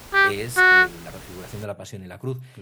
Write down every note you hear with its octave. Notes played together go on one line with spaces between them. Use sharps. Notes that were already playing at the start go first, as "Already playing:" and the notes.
G4
F#4